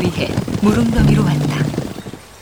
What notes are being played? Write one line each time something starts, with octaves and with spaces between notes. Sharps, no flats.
D3 B3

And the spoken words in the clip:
위해 무릉덩이로 왔다.